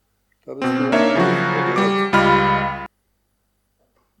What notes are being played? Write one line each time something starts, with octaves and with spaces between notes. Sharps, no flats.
B2 C4
A#3 D4 D#4 C#5 E5
C#3 F3 F#3 F#4
G3 D6
C#2 G3 F4 D#5 B5 F6